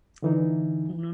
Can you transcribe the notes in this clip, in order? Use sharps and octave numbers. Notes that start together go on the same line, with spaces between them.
D3 E3 D#4